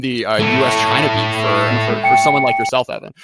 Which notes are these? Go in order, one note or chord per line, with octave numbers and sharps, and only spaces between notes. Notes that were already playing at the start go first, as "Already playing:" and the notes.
A3 E4
G5 C#7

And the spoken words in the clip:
the uh, U.S.-China beat for, uh, for for someone like yourself, Evan.